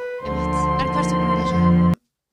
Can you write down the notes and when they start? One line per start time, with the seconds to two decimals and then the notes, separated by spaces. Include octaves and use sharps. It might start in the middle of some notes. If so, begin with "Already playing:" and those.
Already playing: B4
0.23 D2 D3 F3 C5 C6
0.86 D#2 D3 F3
1.49 F2 D3 F3